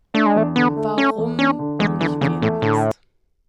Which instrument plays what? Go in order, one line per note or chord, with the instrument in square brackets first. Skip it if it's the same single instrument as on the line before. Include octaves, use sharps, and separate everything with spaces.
[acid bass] A3 [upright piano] D4
[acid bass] G#3
[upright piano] E2 [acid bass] A3
[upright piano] D3 [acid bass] B3
[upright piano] A3
[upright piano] A3 [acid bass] C#4
[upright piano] E2
[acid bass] C#4 [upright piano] D4
[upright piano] D3
[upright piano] E2 [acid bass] G#3
[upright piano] D3 [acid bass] E3
[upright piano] E2 [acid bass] C#3
[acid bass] A2 [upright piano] A3
[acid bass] A2 [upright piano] D3